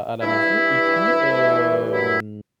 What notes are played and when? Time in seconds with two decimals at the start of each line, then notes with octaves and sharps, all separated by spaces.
0.22 G2 E4
0.43 G2
0.64 E3
0.86 G2
1.07 G2
1.28 A3
1.50 E3
1.71 G2
1.92 F#2 E4